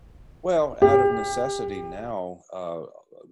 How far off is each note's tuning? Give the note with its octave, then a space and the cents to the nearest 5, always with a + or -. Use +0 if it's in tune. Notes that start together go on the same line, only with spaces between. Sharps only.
G4 +25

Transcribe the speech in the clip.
Well, out of necessity now, uh,